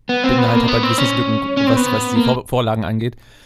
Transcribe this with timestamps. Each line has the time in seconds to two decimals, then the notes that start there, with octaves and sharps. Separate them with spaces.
0.09 B3
0.24 C4
0.38 B3
0.53 A#3
0.68 B3
0.83 C4
0.98 C#4
1.57 C#4
1.67 C4
1.77 B3
2.16 A#3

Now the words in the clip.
bin halt, habe halt Wissenslücken, was, was die Vor Vorlagen angeht.